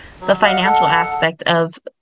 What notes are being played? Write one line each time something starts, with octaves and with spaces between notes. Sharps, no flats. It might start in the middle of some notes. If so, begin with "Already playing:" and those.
F#3
D#5 F5 F#5
A4 F#5